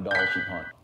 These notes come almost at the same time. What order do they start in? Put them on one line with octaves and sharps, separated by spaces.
G6 B6 F#6